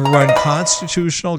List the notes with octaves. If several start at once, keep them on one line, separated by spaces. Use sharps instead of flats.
A#5
F5
D5
D#5
B5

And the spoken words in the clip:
to run constitutional